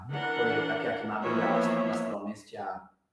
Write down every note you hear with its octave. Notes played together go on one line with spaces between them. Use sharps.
E3 D4 A#4 F#5
E3 F3 A#3 B3 C#5 E5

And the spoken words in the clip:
ktorý je taký, aký má byť a na správnom mieste a